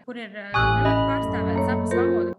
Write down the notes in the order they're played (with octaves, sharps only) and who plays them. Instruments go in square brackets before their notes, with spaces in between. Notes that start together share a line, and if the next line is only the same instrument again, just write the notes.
[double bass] A1 [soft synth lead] G4 [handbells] G#5 D#6 F#6 [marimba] C#6 E6
[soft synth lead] C#4 [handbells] D#5 B5
[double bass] F#2 A3
[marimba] A#3 C#5
[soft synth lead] F4 [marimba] A#4 [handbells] C5